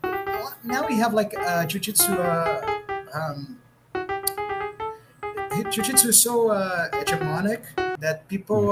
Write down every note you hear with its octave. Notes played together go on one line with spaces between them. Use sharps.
F#4
G4
G4
G#4
G#4
A4
G4
G#4
F4
F#4
G4
G#4
A4
G#4
G4
F#4
G4
G4
G#4
G4
G#4
A4
G#4
G4
G#4
G4
G4
G4
G#4
G4
F#4
F#4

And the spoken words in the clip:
now we have like uh, jujitsu uh, um, jiu-jitsu is so uh, hegemonic that people hmm.